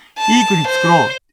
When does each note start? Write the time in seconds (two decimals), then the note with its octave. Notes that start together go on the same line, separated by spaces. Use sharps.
0.19 A5
0.68 C5